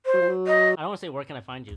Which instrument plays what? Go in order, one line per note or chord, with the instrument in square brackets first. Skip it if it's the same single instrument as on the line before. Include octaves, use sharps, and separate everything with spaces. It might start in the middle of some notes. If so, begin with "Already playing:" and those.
[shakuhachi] C5
[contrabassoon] F#3
F3
F#3
[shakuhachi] D#5